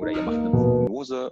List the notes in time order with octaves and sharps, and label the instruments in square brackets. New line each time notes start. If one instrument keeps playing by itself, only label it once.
[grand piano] D#4
A#3
B2